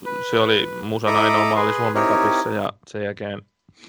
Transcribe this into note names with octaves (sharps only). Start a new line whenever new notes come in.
B4
E4 A4 D#5 A#5 B5 D6
G#4 B4 C6
C4 D#4 E4 G4 A#4 C#5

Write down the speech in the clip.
se oli Musan ainoa maali Suomen kapissa ja sen jälkeen